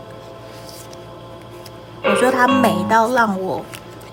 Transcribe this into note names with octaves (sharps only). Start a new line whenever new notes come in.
G4 A#4 C5 C#5
G#2 C#5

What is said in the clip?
我觉得它美到让我。